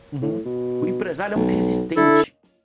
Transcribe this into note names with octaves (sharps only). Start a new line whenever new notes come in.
A2
B2
B1
D3 E4 A4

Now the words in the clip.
Uhum. O empresário é muito resistente.